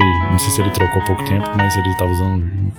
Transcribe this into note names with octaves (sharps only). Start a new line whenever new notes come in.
C#3 G#5 B5
F#3 B3 E4
C#3
F#3 B3 E4
C#3 F#5 A#5
G#3 D#4
C#3
G#3 D#4
D#3 F#5 A#5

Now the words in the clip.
E não sei se ele trocou há pouco tempo, mas ele estava usando